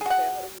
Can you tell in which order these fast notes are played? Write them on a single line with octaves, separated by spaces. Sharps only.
G#4 F#4 F#5